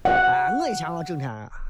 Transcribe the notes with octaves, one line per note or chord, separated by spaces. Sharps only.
F#5